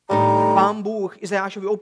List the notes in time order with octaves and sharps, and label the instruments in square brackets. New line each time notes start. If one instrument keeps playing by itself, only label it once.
[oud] D#2 A2 D#4 [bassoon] G3 [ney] A#5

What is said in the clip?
Pán Bůh Izajášovi